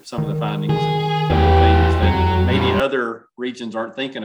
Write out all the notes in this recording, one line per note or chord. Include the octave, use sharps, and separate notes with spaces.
D#3
D#3 G#4
E2 E3 G4
F2 F#3
A#2 G3